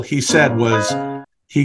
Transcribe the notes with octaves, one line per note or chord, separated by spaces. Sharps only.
G1 A#3 D4
C5 D#5 B5 D#6 F#6 G#6
C#3 F5